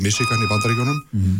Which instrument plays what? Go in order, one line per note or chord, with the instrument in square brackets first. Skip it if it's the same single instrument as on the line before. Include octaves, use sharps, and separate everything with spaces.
[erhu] D#6